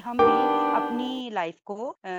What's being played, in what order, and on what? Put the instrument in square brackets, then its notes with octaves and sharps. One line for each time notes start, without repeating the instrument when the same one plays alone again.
[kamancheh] B3 D4 [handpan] D#4 G4 A#4 [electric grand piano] G5 D6